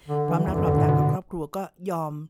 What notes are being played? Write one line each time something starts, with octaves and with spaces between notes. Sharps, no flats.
D3
E3
E2 D3
F#2
G2
A2
B2